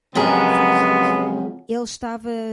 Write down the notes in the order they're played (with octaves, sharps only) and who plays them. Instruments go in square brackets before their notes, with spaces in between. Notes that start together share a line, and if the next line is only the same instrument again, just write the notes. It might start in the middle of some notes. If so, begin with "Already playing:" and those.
[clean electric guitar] F2 F#3 A#4 [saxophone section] C#3 G#3 [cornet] B3 [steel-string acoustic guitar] G4 G#4